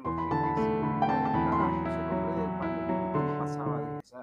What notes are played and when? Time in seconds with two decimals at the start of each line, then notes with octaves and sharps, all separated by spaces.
0.05 E2 C6
0.18 B5
0.31 D3 A5
0.43 B5
0.57 A3
0.82 D3 B5
1.02 G5
1.08 C4 A5
1.25 A5
1.34 E2 B5
1.52 C6
1.60 F#3 B5
1.85 E4
2.11 F#3
2.37 F#3
2.62 E4
2.89 F#3
3.14 D3 C6
3.40 D3
3.66 D3